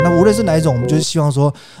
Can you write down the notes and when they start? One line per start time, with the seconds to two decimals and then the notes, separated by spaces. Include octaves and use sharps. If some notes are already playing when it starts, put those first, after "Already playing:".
Already playing: E1 C5
0.81 B2 F#3 B3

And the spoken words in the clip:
那无论是哪一种，我们就是希望说，